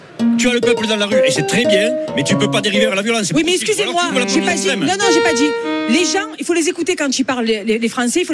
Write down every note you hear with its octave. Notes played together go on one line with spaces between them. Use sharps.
A#3
A#4
A#5
C4
G4
D#4
E2
C#3
C4
G3
A#4
D#4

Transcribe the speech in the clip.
Tu as le peuple dans la rue et c'est très bien, mais tu peux pas dériver vers la violence. Oui, mais excusez-moi, j'ai pas dit. Non, non, j'ai pas dit. Les gens, il faut les écouter quand ils parlent, les, les- les Français, il faut